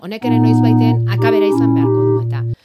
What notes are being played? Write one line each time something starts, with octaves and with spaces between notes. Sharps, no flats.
A#2 B3 D#4
D#4 G4
A#2 C#4 E4
D#4 G4